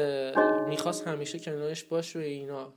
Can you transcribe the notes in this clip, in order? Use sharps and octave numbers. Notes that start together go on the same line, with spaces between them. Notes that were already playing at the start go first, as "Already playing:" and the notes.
D4 D#4 F#4 G#4 C#5 D#5